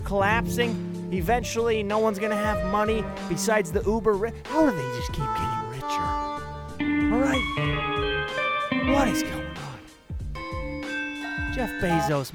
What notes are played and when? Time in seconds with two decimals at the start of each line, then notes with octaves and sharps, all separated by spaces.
0.20 G#2 F3
2.21 D#5
2.91 G3
4.49 B4
5.20 A4
5.81 D4
6.80 D4
7.34 C#6
7.57 D3
7.73 G#4
8.03 C5
8.38 D5
8.72 C4
8.87 D#4
9.06 C5
10.35 E4 C5 A5 B5 C#7
10.60 D4
10.87 G6 E7
11.21 F5 A#5 B5
11.58 B4 A6
11.89 G#3 E4 G#4 C5 G#5